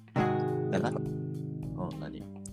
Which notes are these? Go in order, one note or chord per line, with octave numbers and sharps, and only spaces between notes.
C3 D#3 G#3 F#4 G#4